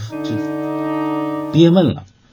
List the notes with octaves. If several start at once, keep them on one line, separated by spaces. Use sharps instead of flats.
D3 D4 D#4